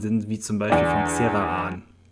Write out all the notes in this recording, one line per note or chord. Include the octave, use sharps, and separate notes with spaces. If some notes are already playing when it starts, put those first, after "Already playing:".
E2 D3 D4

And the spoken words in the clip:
sind, wie zum Beispiel von Xeraan.